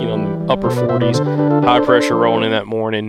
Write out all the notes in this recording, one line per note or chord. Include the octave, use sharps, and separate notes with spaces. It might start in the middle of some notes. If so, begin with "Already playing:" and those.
Already playing: E3 A3 G4 B4
G3
G3
B2 A4 C5
B4 D5
B2 C5 E5
B4 D5
D3 A4 C5
G4 B4
D4 G4 B4
F4 A4
D4 G4 B4
A4 C5
D4 B4 D5
A4 C5
F3
C4